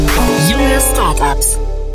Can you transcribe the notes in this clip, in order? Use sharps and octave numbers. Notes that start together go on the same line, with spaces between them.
E3 B3 C#5 G#5
C4 A#6 C#7 E7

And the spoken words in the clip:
Junge Startups.